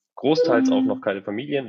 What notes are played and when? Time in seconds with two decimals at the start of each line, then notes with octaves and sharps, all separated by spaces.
0.36 B4
0.45 E4
0.53 C4